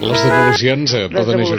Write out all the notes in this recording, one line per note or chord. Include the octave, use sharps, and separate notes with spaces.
E4 A#4
G#4 B4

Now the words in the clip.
no? les devolucions eh, les poden ajudar.